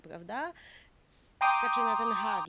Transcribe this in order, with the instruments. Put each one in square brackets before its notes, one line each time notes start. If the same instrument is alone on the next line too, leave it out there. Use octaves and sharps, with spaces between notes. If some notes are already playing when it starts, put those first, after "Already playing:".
[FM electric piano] G5 A#5 C6 D6 D#6 G6